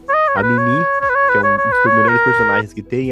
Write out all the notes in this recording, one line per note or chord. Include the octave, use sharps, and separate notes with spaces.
C#5
D#5
C#5
A#4
B4
C#5
C#5
B4
C#5
B4
C#5
C#5
B4
C#5
A#4